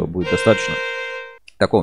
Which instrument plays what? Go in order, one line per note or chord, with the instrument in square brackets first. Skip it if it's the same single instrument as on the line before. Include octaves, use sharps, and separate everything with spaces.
[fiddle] A#4 C5